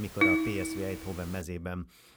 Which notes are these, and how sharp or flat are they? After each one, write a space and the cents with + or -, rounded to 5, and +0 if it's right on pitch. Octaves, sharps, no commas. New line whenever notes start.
E4 -40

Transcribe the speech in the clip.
mikor a PSV Eindhoven mezében